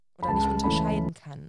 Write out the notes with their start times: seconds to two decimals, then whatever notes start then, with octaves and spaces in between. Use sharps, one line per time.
0.23 B5
0.28 C#2 A5
0.64 C#3 E3 A3 C#4 B5